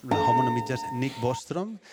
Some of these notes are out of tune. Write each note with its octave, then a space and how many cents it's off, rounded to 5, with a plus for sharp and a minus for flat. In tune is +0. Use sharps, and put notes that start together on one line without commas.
A#5 -35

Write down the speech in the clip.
la homo nomiĝas Nick Bostrom,